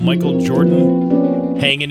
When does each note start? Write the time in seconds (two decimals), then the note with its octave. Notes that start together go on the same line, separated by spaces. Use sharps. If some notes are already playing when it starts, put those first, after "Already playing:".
0.01 F3 D#4 E4
0.23 C4 D#4 G4 A#4
0.53 F3 A#3 B3 E4 F4 B4
0.70 C4
1.10 A#3 B3 C#4 G4 B4 D5